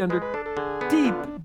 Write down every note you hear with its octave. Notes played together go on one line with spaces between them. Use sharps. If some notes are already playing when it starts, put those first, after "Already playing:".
G#3 B4
B4
D4 A4
A4
D3 G#4
B3
D3 F4
D4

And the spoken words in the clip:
under deep,